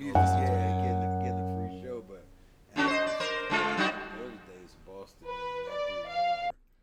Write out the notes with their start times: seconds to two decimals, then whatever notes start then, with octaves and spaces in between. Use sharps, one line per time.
0.15 F#2 F#5
2.76 D3 C#4 F#4
2.87 C5 D#5
3.06 D5
3.20 A#4 C5
3.50 D3 G#3 F4
3.77 F#3 D#4 F#4
5.27 B4
5.70 D5
6.08 F5